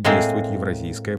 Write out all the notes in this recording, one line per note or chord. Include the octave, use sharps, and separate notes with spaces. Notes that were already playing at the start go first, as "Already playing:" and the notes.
A2 G#3 A#3 C4 G#4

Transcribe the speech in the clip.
действует Евразийское